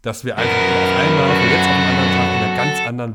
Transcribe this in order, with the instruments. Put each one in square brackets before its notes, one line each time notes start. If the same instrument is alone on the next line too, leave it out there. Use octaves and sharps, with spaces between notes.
[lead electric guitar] F#2 B3 [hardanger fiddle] A#4
[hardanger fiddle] F#4 A4
A4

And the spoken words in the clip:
Dass wir einfach auf einmal von jetzt auf den anderen Tag in einer ganz anderen